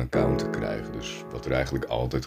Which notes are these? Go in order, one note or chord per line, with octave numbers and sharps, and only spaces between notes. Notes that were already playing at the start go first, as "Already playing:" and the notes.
E3 A3 F#4 G#4 C#5